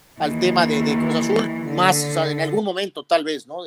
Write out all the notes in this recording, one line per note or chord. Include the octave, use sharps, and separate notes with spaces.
D#2 E3
D3